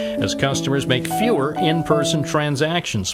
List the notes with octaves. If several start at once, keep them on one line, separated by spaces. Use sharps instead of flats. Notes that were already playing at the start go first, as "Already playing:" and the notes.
Already playing: A3 D5
C#4
E3
E3
F#5
D4 E5
D4 F#5
E3 E5